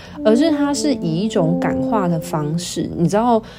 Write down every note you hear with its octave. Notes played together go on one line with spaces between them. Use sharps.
D4
A3
C4
F3